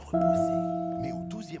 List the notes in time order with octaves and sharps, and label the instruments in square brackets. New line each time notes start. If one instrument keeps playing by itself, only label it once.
[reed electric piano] F3 E4 E5 F5